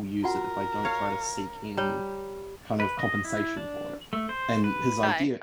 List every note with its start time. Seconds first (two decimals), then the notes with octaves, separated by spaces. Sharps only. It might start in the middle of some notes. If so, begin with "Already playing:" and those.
0.24 F4 F#4 A#4 F#5
0.85 C#5 F5
1.77 G3 C#5 A#5
2.80 B4
2.99 D#5
3.25 E4
3.57 D4
4.13 A3
4.29 C5
4.64 B4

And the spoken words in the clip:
will use it if I don't try to seek any kind of compensation for it. And his idea,